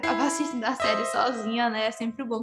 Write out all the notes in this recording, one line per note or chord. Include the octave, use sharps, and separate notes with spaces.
E4 C7
C5 D#5 E5